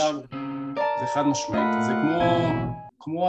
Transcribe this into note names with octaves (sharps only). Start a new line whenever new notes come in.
C#3 C4
A#4 D5 A5
A#2 A3 F4 D#5 F#5 B5
A1 B2 F#3 C4 E4 G#5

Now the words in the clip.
שלו. זה חד משמעית. זה כמו, כמו